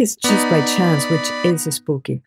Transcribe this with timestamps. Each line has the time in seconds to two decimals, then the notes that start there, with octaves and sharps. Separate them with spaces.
0.24 B3 D#4 D5 B5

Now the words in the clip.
it's just by chance, which is spooky.